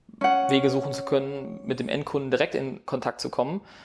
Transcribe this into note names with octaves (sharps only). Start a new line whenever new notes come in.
C#4 F#5